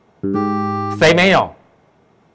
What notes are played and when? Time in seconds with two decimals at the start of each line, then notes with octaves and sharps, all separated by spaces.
0.23 G2
0.34 G#2 G4